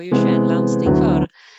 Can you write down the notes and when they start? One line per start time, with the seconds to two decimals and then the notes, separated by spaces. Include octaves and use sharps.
0.11 C3 E3 G#3 B3
0.86 D2 D3 F#3 B3 E4